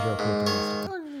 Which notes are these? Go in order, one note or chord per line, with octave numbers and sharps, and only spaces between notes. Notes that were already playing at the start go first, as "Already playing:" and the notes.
Already playing: D#3 A#3
G#2
D#3 C#5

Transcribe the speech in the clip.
že je okolo 13 stupňov.